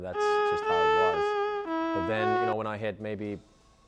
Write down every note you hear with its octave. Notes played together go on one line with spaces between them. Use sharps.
G#4
A4
G#4
E4
F#4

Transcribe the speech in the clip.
That's just how it was. But then, you know, when I hit maybe